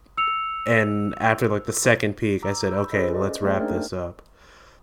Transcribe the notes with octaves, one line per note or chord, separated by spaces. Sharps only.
E6 C#7 F7
A#5 D6 E6
B5 E6 G6
C#4 G#4 A4 B4 C5 D#5
D5 D#5 D6
A3 C#4 G#4 C5 E5 G5
A#3 D4 D#4 A#4 D5 F6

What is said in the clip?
And after like the second peak, I said, okay, let's wrap this up